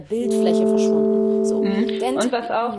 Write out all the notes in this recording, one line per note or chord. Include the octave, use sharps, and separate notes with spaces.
A3 G4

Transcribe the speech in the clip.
Bildfläche verschwunden. So. Mhm. Und was auch